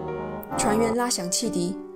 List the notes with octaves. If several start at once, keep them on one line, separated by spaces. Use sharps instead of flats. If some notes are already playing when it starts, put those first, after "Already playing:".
Already playing: D#2 D#3 F#3
G#3
D#2 C#3 F3 C4 D4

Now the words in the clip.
船员拉响汽笛，